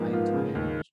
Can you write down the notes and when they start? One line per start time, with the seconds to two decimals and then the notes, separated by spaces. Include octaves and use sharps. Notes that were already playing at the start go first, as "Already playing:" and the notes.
Already playing: G#2 F3 A#3 B3
0.13 F4
0.34 C#3
0.55 D#2